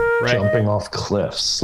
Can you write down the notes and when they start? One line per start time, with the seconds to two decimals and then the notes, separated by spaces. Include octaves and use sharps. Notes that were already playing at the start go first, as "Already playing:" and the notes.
Already playing: A#4
0.25 D#5
0.41 D#5